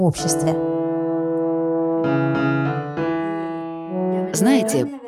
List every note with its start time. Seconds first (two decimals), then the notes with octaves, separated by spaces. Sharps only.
0.18 D3 E3
2.04 C#3
2.35 C#3
2.65 D3
2.97 E3
3.89 F#3
4.36 A3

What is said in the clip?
обществе? Знаете,